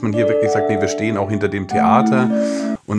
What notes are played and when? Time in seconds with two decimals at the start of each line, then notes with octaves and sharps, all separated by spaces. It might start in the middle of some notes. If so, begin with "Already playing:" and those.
Already playing: D4
0.14 D5
0.23 A4
0.32 D5
0.46 F#5
0.53 D4 E5
0.82 D4
1.11 G4
1.41 G4
1.71 A3 F#5
2.01 E4
2.29 C#4 D5
2.59 A3 E5